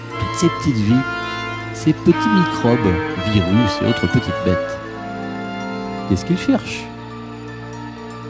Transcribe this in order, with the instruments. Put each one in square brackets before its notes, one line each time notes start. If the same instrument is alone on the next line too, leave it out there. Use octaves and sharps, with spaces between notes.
[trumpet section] E4 C#5 E5 [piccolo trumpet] C6
[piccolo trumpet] F4 [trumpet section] B4 F5
[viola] D#4
D#3
E5
D4
F#5
C#5
[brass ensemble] G3 C4 A4 F5